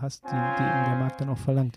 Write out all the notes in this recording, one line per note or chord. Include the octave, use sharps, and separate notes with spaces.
C4 C#4 F4 C5 G#5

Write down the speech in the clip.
hast, die, die eben der Markt dann auch verlangt